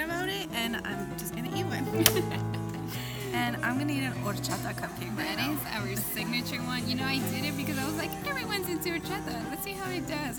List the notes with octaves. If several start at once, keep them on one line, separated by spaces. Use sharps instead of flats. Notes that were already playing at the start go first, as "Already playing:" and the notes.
Already playing: D#4
C#3
E3
F#2 E4
F#2
C#3 F4
E3
E3
F#4
A2 G4
E3 G#4
G#4
A2 A4
A4
E3 G#4
A2
E3
A2
B2
E2
B2
D4
E2 D#4
E4
B2 F4
E2
B2
E2
E4
B2 F4
E2 F4
B2
E2 D#4
B2 F4
E2
B2
E2
E3
G#2
E3
G#2
E3 G#4
G4
G#2 F#4
G4
E3
G#2
D#3 G#4
F#2 G4
D#3 F#4
G4
F#2 F#4
D#3
F#2
D#3
F#2
E2 G4
E2
C3
E3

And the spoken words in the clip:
about it, and I'm just gonna eat one. and I'm gonna eat an horchata cupcake right That now. is our signature one. You know, I did it because I was like, everyone's into horchata. Let's see how it does.